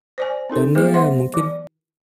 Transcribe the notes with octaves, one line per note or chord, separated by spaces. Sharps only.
C5 D5 G#5
C4 D#4 A4 A#4
F#3 G#3 B3 G#4 C5
C5 E5 F#5 C6
E3 D5